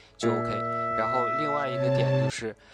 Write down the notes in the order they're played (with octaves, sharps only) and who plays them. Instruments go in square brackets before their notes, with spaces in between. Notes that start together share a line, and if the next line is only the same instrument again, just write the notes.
[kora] A#2 [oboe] E5
[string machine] C3 A5 [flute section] C#5